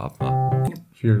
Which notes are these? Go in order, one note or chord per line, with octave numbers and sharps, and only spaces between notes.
C3
C3